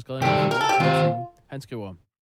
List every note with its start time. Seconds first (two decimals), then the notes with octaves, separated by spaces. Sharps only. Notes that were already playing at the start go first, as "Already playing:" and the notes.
0.21 C3 D#3 G3 D4 G4 A4
0.51 A#4
0.61 A4
0.69 G4
0.80 D#3 A3 C4 F4 G4 C5